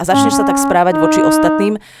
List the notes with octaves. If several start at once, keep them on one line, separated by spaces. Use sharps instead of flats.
C#4
C#4
D#4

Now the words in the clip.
A začneš mm. sa tak správať voči ostatným